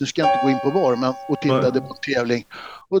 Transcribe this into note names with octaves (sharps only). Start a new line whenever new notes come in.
C#5 G5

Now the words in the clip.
nu ska jag inte gå in på var, men, och tittade på tävling. Och